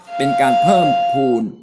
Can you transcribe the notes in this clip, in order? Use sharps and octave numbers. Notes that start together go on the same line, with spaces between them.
F5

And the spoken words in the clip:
เป็นการเพิ่มพูน